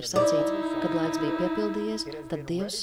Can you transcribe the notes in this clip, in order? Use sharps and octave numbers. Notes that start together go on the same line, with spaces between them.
D#4 E4 D5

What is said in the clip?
ir sacīts, kad laiks bija piepildījies, tad Dievs